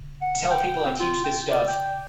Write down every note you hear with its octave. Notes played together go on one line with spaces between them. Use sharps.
F#5
G5
C4
F4
G5
D5
G5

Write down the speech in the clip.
Tell people I teach this stuff."